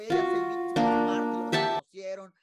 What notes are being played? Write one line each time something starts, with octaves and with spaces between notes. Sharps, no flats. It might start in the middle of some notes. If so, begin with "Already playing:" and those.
F4 F#4
A#3 D4
G4 E5 F#5 A5